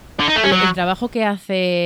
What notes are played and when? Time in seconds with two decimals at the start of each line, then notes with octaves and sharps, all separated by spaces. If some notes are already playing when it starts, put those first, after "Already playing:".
0.20 D3
0.28 D#4
0.36 A3
0.44 C#4
0.52 F#3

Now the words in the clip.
el, el trabajo que hace